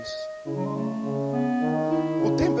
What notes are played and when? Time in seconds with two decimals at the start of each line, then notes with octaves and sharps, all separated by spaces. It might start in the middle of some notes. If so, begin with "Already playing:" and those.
Already playing: D#5
0.46 C#3 E4
0.56 F#3
0.65 G#3
0.75 A3
1.04 C#3
1.33 B3
1.62 D#3
1.90 E4
2.19 C#3